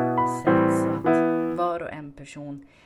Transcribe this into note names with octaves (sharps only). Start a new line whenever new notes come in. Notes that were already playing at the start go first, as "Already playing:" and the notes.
Already playing: B2 B3 E4
B5
A2 E3 G3 C4
E3 B3 E4